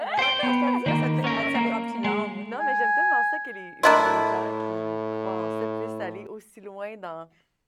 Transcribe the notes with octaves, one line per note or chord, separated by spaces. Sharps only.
C5 G5
B3
D#3 A#3
C#4 A#4
A#3
G#3
G#5
A2 A#3 D4 E4 D#5 C6